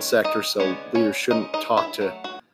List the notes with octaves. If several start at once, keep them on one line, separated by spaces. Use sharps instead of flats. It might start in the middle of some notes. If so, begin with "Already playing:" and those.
Already playing: D#3 G#3 C#4
D#4 D#5
G#3 B3 C#4 D4 C#5
C#4 C#5
G#3 C#4 D#4 D#5
D#4 D#5
E4 E5
F#3 A3
F#4